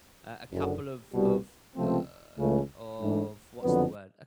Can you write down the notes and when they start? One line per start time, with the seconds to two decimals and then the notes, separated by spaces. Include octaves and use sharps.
0.52 F#1 F#2 D3
1.14 C2 B2 G3
1.76 C#2 C3 F3 A3 C4
2.38 C#2 C#3 E3 A3
3.01 G#2 E3 A3 D4
3.62 F#1 F2 D3 F#3 B3